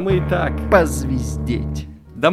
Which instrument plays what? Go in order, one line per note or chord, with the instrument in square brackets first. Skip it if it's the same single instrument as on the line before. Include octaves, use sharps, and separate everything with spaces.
[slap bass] D2 D3 D#3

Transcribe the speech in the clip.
мы и так. Позвездеть. Да